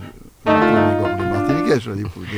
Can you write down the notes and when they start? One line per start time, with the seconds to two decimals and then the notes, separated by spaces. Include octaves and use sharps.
0.47 D#2 D3 A3 D#4
0.62 F4
0.77 D#4
1.05 F4
1.20 F4
1.34 D4
1.49 D4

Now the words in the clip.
Je ne dis pas pour les Martiniquais, je dis pour